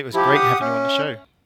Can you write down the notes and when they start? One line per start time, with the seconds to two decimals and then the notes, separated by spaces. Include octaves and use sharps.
0.14 F3 E4 G4 D6
0.35 F#5 D#6
0.61 C#4 E5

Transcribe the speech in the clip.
it was great having you on the show.